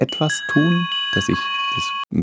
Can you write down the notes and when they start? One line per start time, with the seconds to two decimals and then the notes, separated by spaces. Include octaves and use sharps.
0.09 F#7
0.30 G#6
0.50 C#6
0.72 D#7
0.92 F#7
1.13 G#6
1.33 C#6
1.54 D#7
1.76 F#7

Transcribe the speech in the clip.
etwas tun, dass ich das ein